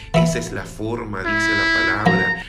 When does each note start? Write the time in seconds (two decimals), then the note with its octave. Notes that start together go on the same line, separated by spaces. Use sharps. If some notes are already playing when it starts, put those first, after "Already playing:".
0.14 E3 E5 B5
1.26 E4
2.06 F#2 F3 A#5